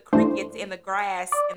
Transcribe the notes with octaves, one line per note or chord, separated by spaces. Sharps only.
G2 E3 A3 D4 C5
D5